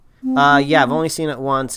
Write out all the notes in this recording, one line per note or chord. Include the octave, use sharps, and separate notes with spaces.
C4
C#4
C#4
B3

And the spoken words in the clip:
Uh, yeah, I've only seen it once.